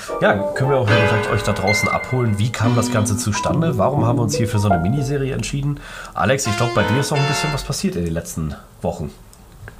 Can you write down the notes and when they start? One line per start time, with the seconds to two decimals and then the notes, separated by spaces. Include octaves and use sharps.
0.08 F#2 E3 G#3 A#4 D6
0.23 G#2
0.37 D4
0.51 F2 G3
0.65 F4 G5 A5
0.87 B1 D4 G#4 A#4 B4 G6
1.67 C7
2.64 B2 A#3
3.34 B5
3.49 A#1
3.67 F#4
3.97 A1
4.13 D3
4.33 B4
4.54 A#5
4.70 F5
4.97 A4
6.45 F4
6.76 B3 D#4 A4 B4 C5 D#5
7.15 F#3 A4 F5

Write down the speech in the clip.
Ja, können wir auch vielleicht euch da draußen abholen. Wie kam das Ganze zustande? Warum haben wir uns hier für so eine Miniserie entschieden? Alex, ich glaube, bei dir ist noch ein bisschen was passiert in den letzten Wochen.